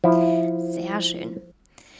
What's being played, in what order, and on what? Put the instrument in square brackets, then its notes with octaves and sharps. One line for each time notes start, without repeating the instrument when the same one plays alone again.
[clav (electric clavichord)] F3 E4